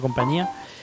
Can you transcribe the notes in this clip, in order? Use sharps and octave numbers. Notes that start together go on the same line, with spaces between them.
A#5
C6
A#5
G5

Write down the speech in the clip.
compañía.